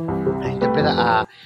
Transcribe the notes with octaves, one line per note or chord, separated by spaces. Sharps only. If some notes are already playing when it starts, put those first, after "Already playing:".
Already playing: E3
C2
C3
C2
A3 G4 B4
F2
E3 G4 B4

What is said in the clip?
Él interpreta a